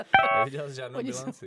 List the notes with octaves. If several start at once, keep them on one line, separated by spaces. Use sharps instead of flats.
C#5 E5 G5